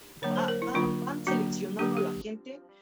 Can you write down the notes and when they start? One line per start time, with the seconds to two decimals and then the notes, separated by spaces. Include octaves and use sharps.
0.22 D3 F#3 A#3 D4 C#5
0.36 C5
0.48 A#4
0.62 E4
0.74 D3 F#3 A#3 D4 F4
1.27 D3 F#3 A#3 D4 F#4
1.79 D3 F#3 A#3 D4 G4
1.97 G4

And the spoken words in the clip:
Va, va, van seleccionando a la gente